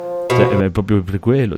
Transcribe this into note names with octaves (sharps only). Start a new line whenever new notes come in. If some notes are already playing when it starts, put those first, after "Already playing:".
Already playing: F3
B2 F3